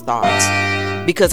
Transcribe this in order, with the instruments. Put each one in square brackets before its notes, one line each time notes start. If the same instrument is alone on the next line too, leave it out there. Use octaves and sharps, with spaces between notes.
[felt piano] G2 F5 [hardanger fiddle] G4 D#5